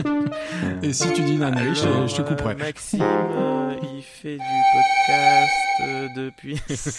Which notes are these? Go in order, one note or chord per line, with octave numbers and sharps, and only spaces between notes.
D4
D#5
F#2
D3 F4 C#7
A5
G#2 F4
G#2 F4 G4 A#5
C4
G5 C#7